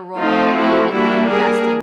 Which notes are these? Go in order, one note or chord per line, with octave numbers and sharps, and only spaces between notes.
F3 A3 C4 D#4 F4
E4 F#4
G3 A#3 D4 E4 F#4
G#4 A#4